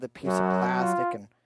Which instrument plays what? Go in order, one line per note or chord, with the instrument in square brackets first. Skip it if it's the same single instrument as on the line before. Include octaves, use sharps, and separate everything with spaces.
[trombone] F#2 [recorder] F#3
[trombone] F4